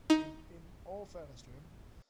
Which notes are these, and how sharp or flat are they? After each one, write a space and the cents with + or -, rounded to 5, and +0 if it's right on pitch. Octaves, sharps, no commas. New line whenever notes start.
D#4 +15